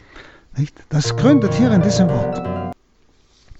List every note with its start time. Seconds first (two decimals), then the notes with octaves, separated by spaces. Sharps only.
1.04 A#2
1.17 D3
1.30 C#6
1.46 F2
1.63 A#1
1.81 D5
1.94 B1
2.09 C2
2.20 B3
2.32 E6
2.44 F#2
2.56 F5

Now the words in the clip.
Nicht? Das gründet hier in diesem Wort.